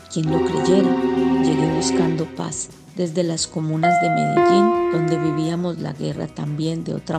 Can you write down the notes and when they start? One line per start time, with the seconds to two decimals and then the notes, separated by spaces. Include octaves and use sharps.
0.21 E2 C4 F#4 G4 A#5
3.83 F5
4.37 F4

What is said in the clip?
Quien lo creyera, llegué buscando paz desde las comunas de Medellín, donde vivíamos la guerra también de otra